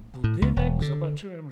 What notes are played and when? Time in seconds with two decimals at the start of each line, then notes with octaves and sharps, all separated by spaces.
0.24 A2
0.42 C#2
0.56 E1
0.82 D3